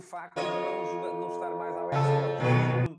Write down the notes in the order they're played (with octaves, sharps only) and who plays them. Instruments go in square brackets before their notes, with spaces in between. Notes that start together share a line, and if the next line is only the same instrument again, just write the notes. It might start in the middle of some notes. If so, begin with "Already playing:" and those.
[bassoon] F2 [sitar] F4 C#5 D#5
[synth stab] C#3 A4 [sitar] F3 F4
[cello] B2 [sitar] D#3 F#3 B4